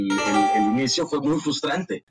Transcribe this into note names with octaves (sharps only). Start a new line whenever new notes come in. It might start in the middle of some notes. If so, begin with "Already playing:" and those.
A#4
D4
C#4
G4